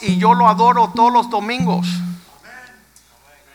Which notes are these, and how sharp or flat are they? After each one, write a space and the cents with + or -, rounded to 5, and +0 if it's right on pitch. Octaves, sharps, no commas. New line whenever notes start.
F#3 -45
B3 -45
F3 +25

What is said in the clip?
y yo lo adoro todos los domingos.